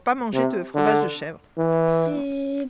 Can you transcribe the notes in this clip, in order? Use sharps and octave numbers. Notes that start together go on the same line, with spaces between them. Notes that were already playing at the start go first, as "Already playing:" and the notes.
C3
D3
E3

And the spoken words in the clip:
pas manger de fromage de chèvre. C'est